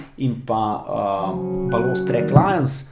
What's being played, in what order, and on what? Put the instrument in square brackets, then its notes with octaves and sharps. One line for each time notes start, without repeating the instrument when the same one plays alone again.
[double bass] C#3 C#4 [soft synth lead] F3 [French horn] F#3
[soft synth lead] F#6
[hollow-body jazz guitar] D#3 [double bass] G3 A#3 [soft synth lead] D5